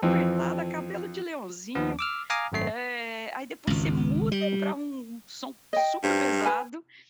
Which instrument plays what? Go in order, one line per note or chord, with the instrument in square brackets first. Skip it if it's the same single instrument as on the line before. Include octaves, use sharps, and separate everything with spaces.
[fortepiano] F2 E3 F3 C4
[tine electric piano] D#2 F3 B3
D6 E6 F6
F5 G#5 A#5 D6 D#6 F6
G#1 F#2 A3 C7
[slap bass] G#1 C#2
G3
[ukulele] D#5 G5
[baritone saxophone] G2 [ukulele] C5
[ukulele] B4 G#5